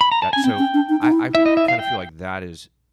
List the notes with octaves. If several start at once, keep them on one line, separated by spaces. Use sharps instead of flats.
B5
A#5
A5
C#4 G#5
C4 G5
C#4
D4
D#4
D#4
E4
E4 E5
D#5
E5
F5
G5